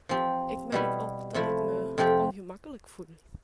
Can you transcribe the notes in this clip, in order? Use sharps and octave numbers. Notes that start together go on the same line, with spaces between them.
F3 C4 G4
B2 G3 B3 E4
C3 F3 A3 E4
F2 C3 F3 C4 G4